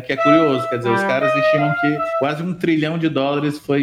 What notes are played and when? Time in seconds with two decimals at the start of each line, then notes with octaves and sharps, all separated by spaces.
0.18 E5
0.51 E5
0.85 G3
1.21 D#5
1.57 F5
1.96 E5